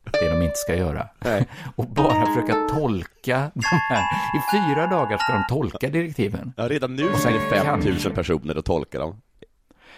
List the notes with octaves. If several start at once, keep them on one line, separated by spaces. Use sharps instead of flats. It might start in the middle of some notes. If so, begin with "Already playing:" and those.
D5
D#4
A#5
G#3
A4
A5 C#6 G#6 A6 C7 F7
G#5 B5 E7
G#5 F#6 F7
A5 F6 A#6 F7
D3 G3 A3 C#5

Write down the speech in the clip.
det de inte ska göra, Nej. och bara försöka tolka de här. I fyra dagar ska de tolka direktiven. Ja, redan nu sitter det 5 000 kanske- personer och tolkar dem.